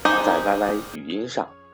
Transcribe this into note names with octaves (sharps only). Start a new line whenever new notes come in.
D#4 G4 G#4 C5